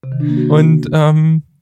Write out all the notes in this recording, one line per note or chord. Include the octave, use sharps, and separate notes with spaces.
C3
D#3
D4
A#3
F#4